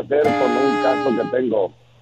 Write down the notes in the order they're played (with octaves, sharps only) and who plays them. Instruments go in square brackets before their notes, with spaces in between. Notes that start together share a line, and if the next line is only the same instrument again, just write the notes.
[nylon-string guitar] D4 D5 F5 [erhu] G#4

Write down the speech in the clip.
hacer con un caso que tengo.